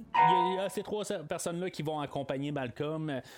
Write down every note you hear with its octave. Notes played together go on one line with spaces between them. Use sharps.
B4 F5 F#5 G#5 A#5 B5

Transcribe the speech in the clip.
il y, a ces trois personnes-là qui vont accompagner Malcolm.